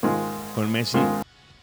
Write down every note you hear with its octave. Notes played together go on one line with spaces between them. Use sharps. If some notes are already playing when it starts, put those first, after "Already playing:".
G#2 D#3 G#3 F4
G#2 D#3 G#3 F4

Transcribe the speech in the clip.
con Messi,